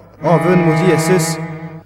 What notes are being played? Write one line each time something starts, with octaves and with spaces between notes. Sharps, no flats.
D#3 E3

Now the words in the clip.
avund mot Jesus